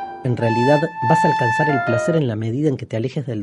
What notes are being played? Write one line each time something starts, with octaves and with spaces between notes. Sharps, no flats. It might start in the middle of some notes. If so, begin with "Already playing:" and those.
Already playing: G5
A5
A5
F5
D#5